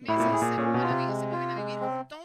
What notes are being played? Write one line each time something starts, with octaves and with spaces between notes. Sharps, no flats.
A2 E4
A#2
A2
G#4
A#2
A#2 C#4
B2
F4
C3
G#3
F4
G#3
C4